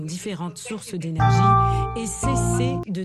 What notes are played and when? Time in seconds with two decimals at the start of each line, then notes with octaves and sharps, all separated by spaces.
1.18 A#1 G4 A4 D6
2.23 A#1 F4